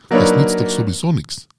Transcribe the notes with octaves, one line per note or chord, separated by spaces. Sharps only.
F#3 A#3 D4 D#4 B4 C#5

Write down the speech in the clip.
Das nützt doch sowieso nichts.